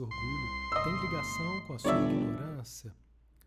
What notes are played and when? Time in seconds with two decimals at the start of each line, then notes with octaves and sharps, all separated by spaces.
0.11 C2 C6
0.72 G1 C3 A3 D#5 E6
1.84 G1 D#2 A#2 F3 C#5 D5 E5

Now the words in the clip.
orgulho tem ligação com a sua ignorância